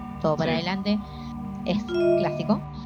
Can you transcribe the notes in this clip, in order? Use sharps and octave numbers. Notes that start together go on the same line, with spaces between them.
F4
E5
D#5